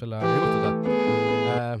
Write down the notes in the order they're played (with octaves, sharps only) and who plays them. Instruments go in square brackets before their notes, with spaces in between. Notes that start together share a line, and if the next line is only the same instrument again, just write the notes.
[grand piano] E3 [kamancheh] G4
[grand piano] A3
A3
[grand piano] B3 [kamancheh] G#4
[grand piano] A2
B3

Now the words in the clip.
selle ajaga juhtuda.